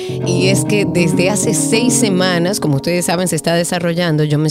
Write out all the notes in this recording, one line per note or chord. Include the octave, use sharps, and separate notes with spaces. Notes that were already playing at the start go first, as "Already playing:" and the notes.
Already playing: F#4
F1
F1
C#3
D#3
D#3
F#2
F#3
C#3
C#4
D#3
C#4
A#3
C#3
C#3